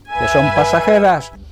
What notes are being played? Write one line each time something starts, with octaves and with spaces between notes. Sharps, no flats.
B4 E5 G#5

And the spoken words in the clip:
que son pasajeras.